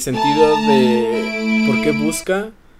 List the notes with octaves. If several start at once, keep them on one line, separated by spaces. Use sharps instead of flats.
A3 A5 A#5
E4 D7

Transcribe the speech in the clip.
sentido de por qué busca